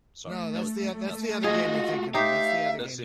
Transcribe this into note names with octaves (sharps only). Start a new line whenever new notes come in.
A3
F4 F#4 G#4 D#5
D#4 G4 C5 E5 F5